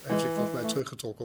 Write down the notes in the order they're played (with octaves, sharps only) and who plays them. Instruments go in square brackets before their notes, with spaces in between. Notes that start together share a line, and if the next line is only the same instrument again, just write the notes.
[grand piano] E3 [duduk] G#3
[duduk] G#3
A3